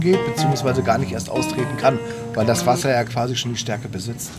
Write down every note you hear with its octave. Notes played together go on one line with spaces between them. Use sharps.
A#3
D#3
D2
F#2
D#4
D3
A#3
G2
F3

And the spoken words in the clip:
geht, beziehungsweise gar nicht erst austreten kann, weil das Wasser ja quasi schon die Stärke besitzt.